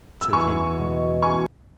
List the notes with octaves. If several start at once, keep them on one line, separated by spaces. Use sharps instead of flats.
E6
E2 G#5 C#6
B2 G#3
G#5 C#6